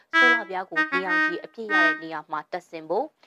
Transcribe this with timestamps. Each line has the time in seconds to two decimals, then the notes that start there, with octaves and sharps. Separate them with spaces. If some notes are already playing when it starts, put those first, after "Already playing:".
0.14 E4
0.76 D#4
0.92 C#4
1.08 D#4
1.71 D#4